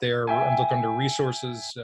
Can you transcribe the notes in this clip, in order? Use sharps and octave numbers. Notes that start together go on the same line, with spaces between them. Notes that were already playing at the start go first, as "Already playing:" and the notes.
E5 G5 G#5